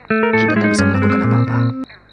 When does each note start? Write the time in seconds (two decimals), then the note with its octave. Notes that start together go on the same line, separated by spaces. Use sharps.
0.10 A3
0.23 A#4
0.33 A2 A4
0.48 D#4
0.56 G#3 E4
0.64 D#4
0.79 G2 C#4
0.95 C4
1.02 G#3
1.10 C4
1.24 A#2
1.47 A#2